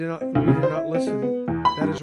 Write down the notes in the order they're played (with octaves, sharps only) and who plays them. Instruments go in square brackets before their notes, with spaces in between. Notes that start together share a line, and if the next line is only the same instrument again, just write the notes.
[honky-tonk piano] C4
D2
C#3
C5
E4
C4
G#3
B3
E2
B5
G2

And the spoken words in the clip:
not, we did not listen. That is